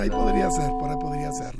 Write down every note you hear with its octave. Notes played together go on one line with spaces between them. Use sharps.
C4 A4 F#5 B5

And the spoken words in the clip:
ahí podría ser, por ahí podría ser,